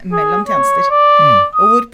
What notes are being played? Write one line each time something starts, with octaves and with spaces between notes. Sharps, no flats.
G#4
C#5
D5
D#6